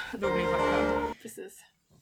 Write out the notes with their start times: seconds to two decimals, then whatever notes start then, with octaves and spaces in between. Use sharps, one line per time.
0.23 D2 A#4 C5
0.58 F3 G#3 D4